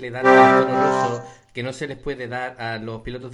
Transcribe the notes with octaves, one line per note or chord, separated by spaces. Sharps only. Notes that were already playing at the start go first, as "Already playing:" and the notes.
C3 G3 C4 G4
C3 G3 C4